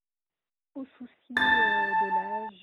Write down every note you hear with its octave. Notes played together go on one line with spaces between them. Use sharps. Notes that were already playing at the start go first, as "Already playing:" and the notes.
A5 A6